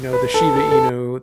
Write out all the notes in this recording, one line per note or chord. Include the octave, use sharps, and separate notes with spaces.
B4
A4
A4
A4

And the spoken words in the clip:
know the Shiba Inu,